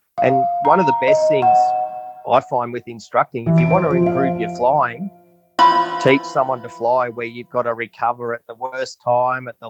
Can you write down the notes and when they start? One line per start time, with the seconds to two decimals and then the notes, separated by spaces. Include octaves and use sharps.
0.18 F5
0.65 A#5
1.08 D#5
1.42 F#5
3.46 E3
3.58 D7
3.70 C5
3.90 F3
4.06 F5
5.59 E3 F3 B5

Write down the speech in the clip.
and one of the best things i find with instructing if you want to improve your flying teach someone to fly where you've got to recover at the worst time at the